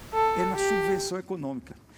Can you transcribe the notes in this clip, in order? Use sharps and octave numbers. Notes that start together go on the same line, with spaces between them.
A4
G4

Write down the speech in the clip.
É na subvenção econômica.